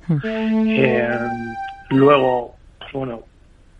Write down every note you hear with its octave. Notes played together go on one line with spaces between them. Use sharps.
A3
G5
A#5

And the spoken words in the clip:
Mm. Eh, luego, pues bueno,